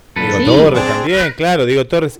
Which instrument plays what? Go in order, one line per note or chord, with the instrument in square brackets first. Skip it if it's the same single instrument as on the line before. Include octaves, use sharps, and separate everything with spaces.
[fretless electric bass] F#2 A#2 D3 [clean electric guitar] A4 B4
[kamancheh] C4 G#4 [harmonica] D4